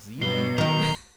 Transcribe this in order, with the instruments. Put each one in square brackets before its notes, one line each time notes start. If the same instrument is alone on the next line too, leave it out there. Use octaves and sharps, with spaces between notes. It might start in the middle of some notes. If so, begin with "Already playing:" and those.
[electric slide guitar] G2 [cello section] B2 F#3 [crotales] C7 G7
[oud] D#3 D#4 [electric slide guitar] A#5